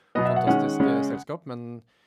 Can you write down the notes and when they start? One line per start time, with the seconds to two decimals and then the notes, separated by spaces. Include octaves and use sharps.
0.15 B2 F#3 B3 D#5
0.25 E5
0.36 F#5
0.47 D#3 G#3 C#4 F#5
0.80 C#3 G#3 C#4